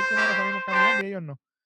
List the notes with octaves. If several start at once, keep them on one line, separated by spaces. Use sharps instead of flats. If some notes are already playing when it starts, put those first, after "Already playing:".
Already playing: C5
A#3 C#4 E4 G4
D4 G4 C5